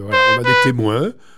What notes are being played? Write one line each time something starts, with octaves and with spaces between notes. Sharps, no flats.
C5
B4